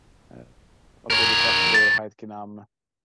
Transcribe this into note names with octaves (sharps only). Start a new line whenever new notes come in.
A#4 C#5
A6